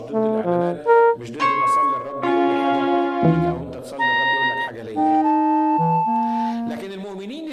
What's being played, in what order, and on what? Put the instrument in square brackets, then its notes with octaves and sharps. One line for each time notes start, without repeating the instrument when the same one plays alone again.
[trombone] A3
F3
A#4
[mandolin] C5 C#5 C#6
[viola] C#4 [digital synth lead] F4
[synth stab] D#2 E3
[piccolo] A#5
[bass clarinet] D#4 [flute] G5
[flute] A5
[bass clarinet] E3
A#3